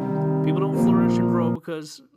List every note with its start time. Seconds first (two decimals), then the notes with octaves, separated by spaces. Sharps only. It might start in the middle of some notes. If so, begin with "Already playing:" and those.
Already playing: C3 D#3 G3
0.73 A#2 F3 A#3